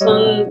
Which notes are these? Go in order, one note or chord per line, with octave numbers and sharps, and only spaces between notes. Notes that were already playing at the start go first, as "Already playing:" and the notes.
Already playing: G3 C#5 D#5
B2
B2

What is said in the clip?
son,